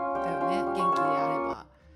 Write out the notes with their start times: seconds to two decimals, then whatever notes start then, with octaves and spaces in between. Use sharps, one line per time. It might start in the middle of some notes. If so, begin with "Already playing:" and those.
Already playing: C#4 F4
0.15 G3 G5
0.28 G5
0.40 C#4 F4 G#5
0.66 G3
0.79 C#6
0.92 C#4 F4 E6
1.05 C#6
1.18 A#3